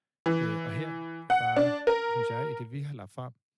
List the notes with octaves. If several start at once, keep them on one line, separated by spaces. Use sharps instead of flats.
E3
F#5
D4
A#4